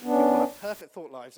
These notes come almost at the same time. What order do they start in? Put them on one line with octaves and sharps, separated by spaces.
B3 D4 C#4